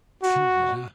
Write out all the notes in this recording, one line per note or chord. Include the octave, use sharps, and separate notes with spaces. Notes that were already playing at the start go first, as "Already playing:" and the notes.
F#4